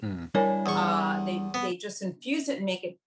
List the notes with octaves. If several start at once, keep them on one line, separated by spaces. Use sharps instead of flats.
G3 D4 E4 A#4 C#5 G#5
E2 C#6
B3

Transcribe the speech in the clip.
Hmm. Uh, they they just infuse it and make it.